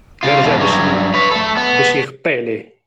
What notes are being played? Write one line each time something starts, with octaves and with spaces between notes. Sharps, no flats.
C#3 F4
E2 B2
G2 F#3
B4 C#5
A3 A4
B3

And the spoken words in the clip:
غيرجع باش باش يغطي عليه.